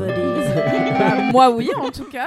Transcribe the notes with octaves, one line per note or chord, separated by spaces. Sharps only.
G4 D5
G4 D5
E5
C4
F#5
C4 G5
G5